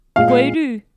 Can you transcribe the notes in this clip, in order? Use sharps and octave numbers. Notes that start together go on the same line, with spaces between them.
A#2 F3 G#3 F5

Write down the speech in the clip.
规律。